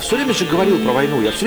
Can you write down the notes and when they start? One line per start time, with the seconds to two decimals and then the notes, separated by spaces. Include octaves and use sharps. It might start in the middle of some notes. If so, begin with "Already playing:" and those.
Already playing: C#4
0.09 D3
0.28 D3 B3
0.54 A3
1.25 F3